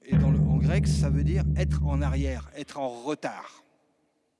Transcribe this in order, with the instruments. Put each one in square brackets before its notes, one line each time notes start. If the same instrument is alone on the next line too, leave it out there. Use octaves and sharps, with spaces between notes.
[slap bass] D2 D#3 G3